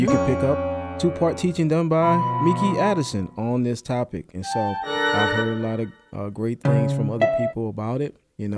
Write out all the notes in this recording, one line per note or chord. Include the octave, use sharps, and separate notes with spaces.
F2 C#4 C#5 C#6
B2 F3 B5
G5 A5
D3 A4 A#4 D5 F#6 A#6
C#3
E5